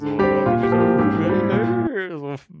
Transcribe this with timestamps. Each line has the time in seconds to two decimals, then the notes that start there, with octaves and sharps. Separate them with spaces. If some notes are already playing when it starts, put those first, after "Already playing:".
Already playing: D3
0.19 G3 G4
0.23 C4
0.46 A#2 F4
0.63 G4
0.72 F3 A#3
0.80 G4
0.98 G#2 G4
1.24 C4
1.29 G3
1.52 A#2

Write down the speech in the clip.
So, wo er wirklich so, so